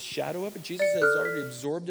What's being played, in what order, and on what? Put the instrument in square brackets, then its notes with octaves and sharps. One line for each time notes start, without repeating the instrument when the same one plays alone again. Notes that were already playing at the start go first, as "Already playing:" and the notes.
[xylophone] D5 C#7
[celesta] A4 F6 [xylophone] F#6
[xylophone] B6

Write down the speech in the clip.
shadow of it, Jesus has already absorbed